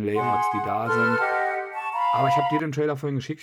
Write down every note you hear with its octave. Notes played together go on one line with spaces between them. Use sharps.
G#4 F#5 C6
A4 B4 C6 F6
G4 D#5 F#5
A5 C#6
F5 A#5 B5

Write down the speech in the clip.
Layouts, die da sind? Aber ich habe dir den Trailer vorhin geschickt.